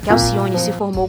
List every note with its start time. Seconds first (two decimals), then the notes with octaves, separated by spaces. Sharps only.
0.10 A#2
0.54 F3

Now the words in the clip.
que Alcione se formou